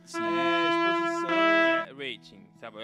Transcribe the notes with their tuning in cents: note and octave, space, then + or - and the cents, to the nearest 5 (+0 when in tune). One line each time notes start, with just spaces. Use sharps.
E4 +40
E4 +0